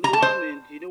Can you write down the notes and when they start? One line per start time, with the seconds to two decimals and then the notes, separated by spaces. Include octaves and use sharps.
0.04 A#5
0.13 A5
0.22 C5